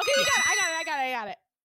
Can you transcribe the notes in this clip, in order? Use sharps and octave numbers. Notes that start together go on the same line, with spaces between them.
D#6
C7
F#6
D#6
B6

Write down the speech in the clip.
Okay, we Yeah. got it. I got it. I got it. I got it.